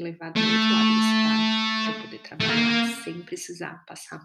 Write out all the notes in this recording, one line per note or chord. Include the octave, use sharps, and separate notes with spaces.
A3
A3
A#3